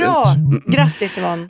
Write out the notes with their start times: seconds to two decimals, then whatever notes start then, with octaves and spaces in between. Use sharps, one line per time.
0.24 C#3
0.34 D#3
0.45 C#3
0.69 F3
0.78 D#3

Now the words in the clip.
Hurra! Grattis Yvonne.